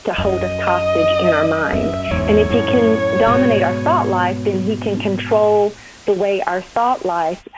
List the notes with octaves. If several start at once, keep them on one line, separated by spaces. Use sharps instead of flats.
F#2 D#5
F#2 E5
E2 G#2 C#5
F#2 A2
G#2 B2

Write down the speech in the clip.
to hold us hostage in our mind. And if he can dominate our thought life, then he can control the way our thought life